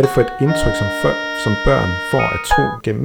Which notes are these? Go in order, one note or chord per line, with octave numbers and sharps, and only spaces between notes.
F#4
D4 A#4 D#5
D#6 C#7 D#7
B4 G#5 D#6